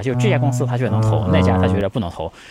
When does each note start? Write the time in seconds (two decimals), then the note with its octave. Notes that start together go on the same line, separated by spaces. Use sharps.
0.10 B2
0.87 A2
1.26 F#2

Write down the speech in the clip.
就这家公司他觉得能投，那家他觉得不能投，